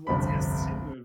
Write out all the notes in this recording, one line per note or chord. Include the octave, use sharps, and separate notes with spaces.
G1 C2 F2 C4 B5